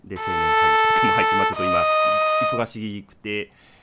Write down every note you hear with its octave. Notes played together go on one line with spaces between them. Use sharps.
A4
D#5